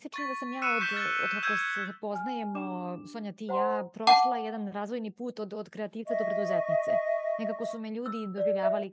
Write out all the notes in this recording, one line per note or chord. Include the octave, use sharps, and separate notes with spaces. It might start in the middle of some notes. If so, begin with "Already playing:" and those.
C#6 A6 B6
E6 F#6 C#7 D#7 E7
C#6 G6 B6 E7 G7
F6 A6
E6 G6 G#6 D#7
G#5 F6
D4 G4 D6 E7
C5 F#5 A#5 C6
F#5 A5 D6
D#5 E5 C#6
E6
D5
E5